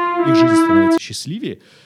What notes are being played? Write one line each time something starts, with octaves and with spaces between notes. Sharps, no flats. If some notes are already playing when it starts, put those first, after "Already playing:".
Already playing: F4
E4